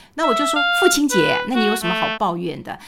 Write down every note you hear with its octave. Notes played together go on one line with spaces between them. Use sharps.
E5
F5
B4
F#4
A3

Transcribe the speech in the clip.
那我就说父亲节，那你有什么好抱怨的？